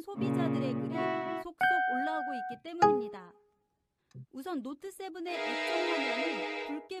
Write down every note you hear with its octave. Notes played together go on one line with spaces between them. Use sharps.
A#2 C#3
E4 F#4
F#5 G6
G#4
D#4 G#4 A#4 B4 E5 F5